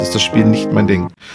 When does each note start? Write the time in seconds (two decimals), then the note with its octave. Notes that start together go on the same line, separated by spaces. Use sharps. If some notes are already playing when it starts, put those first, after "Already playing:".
Already playing: F2 C5 D#5
0.33 D#3 G#3 C4
0.76 F2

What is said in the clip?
ist das Spiel nicht mein Ding.